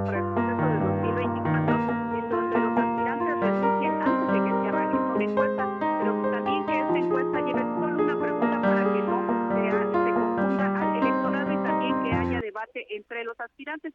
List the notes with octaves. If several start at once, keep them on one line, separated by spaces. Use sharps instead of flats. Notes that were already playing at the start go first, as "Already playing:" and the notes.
Already playing: G2
F4
A#3
D#3
G2
F4
A#3
D#3
A#3
A#3
A#4
F4
A#3
A#3
A#4
F4
G3
A#4
D#4
C4
G3
A#4
D#4
C4
G#3
C5
G4
D#4
G#3
C5
G4
D#4
F3
G#4
D4
A#3
F3
G#4
D4
A#3
G3
G#4
F4
A#3
G3
G#4
F4
A#3
G3
G3
D#4
C4
G3
G3
D#4
C4
F2